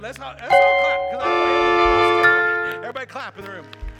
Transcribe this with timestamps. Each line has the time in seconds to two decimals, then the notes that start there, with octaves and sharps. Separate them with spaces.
0.50 C#5 F#5 G5 C6
1.22 F4 A4 D5
2.23 F6 A6